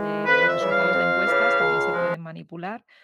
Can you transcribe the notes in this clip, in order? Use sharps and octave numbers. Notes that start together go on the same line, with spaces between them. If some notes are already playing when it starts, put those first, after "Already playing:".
Already playing: E3 G#3
F2 B4
E5
C#3 E3 G3
F5
F2
C#3 E3 G3
C#2
C3 F3 G#3